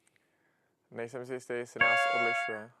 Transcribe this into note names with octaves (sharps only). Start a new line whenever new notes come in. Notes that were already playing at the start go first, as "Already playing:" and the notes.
C#5 F5